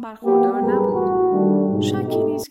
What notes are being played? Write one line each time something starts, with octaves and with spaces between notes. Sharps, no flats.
A#3 B3 G4
A1 F#2 G3 G#4 A#4 B4
A1 F#4
D#3 G3 A3 D4
G#2 B2
A3 D#4 G4